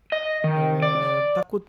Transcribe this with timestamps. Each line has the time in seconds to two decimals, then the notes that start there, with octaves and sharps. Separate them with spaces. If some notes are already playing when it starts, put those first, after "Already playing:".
0.12 D#5
0.44 D#3
0.82 D5